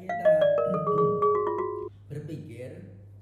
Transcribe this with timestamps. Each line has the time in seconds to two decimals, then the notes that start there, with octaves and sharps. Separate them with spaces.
0.09 F5
0.25 D#5
0.41 D5
0.58 A#4
0.74 A4
0.87 G#4
0.98 G#4
1.22 G#4
1.35 F#4
1.47 F4
1.59 F#4